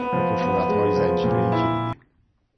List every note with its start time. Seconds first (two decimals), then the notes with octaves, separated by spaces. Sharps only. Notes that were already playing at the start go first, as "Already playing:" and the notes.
Already playing: B3
0.13 F3
0.41 B3
0.69 G#3
0.96 F3
1.24 A#2
1.52 E4